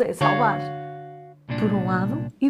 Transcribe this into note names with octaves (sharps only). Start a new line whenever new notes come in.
D3 F#4 C#5 F5
C2 A#2 D4